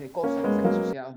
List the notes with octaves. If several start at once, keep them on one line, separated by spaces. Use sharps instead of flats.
A#3 C#4
G#3 B3
F#3 A#3